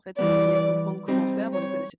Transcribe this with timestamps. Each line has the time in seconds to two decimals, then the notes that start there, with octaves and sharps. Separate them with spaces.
0.19 E3 G3 B3 D5
1.08 G3 C4 D#4
1.53 C#5